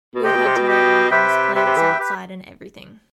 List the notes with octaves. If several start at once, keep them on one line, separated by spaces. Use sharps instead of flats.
B2
C3 G4 D#5 G5
B2
C3
B2
G4 D#5 G5
C3 G4 B4 E5 G5
C3 G4 B4 E5 G5
C3
E3
G4 B4